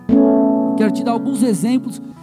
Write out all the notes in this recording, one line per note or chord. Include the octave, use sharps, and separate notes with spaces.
A3 B3 C#4